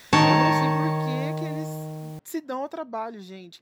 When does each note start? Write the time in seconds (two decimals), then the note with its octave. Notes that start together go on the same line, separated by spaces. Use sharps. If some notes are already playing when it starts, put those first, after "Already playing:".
0.13 D#3 C#5 A5